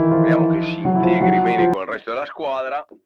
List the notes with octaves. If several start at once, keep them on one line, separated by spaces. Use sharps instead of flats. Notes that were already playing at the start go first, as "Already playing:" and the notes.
Already playing: D#3 E3 D#4 E4
F3 F4
F#3 F#4
E4
F3 F4
F#3 F#4
F3 F4